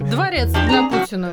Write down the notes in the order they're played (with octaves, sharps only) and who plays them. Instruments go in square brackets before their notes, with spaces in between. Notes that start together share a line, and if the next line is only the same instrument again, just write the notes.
[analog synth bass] C#3
E2
[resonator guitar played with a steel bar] F3 D4 G4
[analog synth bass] C4 [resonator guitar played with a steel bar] G#4 A#5
[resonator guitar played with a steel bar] A2 F3 F#4 [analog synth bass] C#4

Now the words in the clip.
Дворец для Путина.